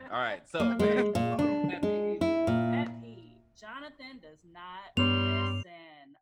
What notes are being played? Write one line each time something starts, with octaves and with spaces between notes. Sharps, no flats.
A#3
G#3
A#2
D4
G#3
E4
A#2
G2 G3 B3 C#5 C6 F7